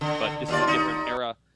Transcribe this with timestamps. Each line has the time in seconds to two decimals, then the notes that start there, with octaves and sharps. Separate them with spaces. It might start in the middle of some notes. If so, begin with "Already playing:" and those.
0.01 D3
0.48 D#2 F4 D5
0.67 D#4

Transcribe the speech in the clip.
but this is a different era.